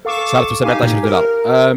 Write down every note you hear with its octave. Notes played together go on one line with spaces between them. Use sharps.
A4 F5 C#6 D6 E7
D#4 G4 F5 G#5
A#4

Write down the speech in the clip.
صارت ب 17 دولار.